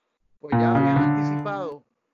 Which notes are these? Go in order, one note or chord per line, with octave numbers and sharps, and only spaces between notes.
A#2
C#3
D3